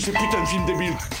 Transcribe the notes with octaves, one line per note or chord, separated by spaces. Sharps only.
E5 A5 A#5 C6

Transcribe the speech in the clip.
ces putains de films débiles?